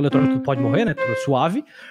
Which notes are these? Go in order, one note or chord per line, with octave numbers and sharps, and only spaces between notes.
C4
C#4
C5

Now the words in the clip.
eletrônico tu pode morrer, né? Suave.